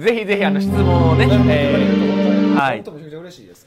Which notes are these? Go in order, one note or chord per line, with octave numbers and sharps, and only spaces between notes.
G3
F2 C3 B3 G#4 F5 C6
G3 A3 D4 A4 A#4 D5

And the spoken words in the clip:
ぜひぜひ、あの、質問をね、いただけえーると本当ありがとう。はい本当めちゃくちゃ嬉しいです。